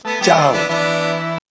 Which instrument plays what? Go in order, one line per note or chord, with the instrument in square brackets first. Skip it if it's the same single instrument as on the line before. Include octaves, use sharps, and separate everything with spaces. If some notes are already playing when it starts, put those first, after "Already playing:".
[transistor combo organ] A3 [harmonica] B3
[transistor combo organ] G3 [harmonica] B3
[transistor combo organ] D3 [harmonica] C4
[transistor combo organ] E3 [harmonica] B3 D4
[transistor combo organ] E3 [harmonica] B3 D4